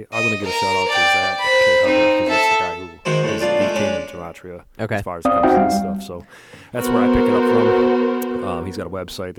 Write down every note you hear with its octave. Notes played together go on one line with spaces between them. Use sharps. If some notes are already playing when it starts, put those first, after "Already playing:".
D#5
A#4 A#5
D5 G5
C5 B5
C4 D#4
A4 E5
D#3 G#3 F#4 C5
A2 G#3
B1 D4 F4
G#3 A3
G#3 C#4 D4
C4 D5 F5 D#6
C4 D#4 F#4 E5 F#5 G5
G3 F5
B3 F#4 A#4 C5